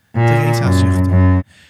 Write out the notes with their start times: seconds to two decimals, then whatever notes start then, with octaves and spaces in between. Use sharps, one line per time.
0.16 A#2
0.62 F#2
1.09 F#2